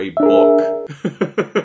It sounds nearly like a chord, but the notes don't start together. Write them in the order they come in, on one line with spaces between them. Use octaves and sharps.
E5 D4 A#4 G#4